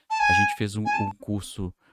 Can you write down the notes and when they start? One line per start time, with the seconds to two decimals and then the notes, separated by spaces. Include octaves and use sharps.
0.10 A5
0.20 G#5
0.85 G#5
0.93 A5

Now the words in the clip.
A gente fez um, um curso